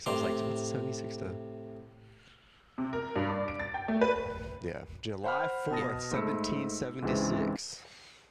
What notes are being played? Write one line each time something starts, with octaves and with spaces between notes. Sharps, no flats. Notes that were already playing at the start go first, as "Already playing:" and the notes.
A2 C3 A#5 C6 D6
C3
A#4
G2
D5
D7
A6
G5
A3
B4
C5 F#5 B5 F6
B2 B3 A5 D#6 A#6
G#2 A3 B5 E6 C#7
C#2 G#2 C3 E3 G#3 C4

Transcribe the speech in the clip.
So I was like, what's 76 to? Yeah, July 4th, 1776.